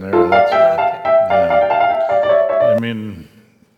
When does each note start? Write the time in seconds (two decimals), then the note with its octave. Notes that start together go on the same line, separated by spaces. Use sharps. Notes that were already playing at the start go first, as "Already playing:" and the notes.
0.13 F4 A4
0.32 D5 F5
0.52 E5 G5
0.78 F5 A5
1.05 E5 G5
1.30 D5 F5
1.50 D5 F5
1.61 G5
1.70 F5 A5
1.80 F5
1.89 E5 G5
2.09 D5 F5
2.23 D5
2.29 C#5 E5
2.49 C#5 E5
2.60 D5